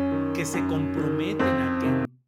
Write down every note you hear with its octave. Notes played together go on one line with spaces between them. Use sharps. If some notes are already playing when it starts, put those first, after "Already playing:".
Already playing: F#2 C#4
D#3
F#2
D#3
F2 C4
C3 D#3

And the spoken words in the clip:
que se comprometen a que en